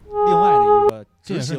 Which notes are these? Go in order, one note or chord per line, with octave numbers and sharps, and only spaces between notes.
G#4